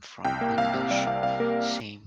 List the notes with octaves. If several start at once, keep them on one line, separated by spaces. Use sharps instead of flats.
C2 G5
A#3
C2 F5
C3
G3 D5
C2 F5
C2 F5
A#3 A#4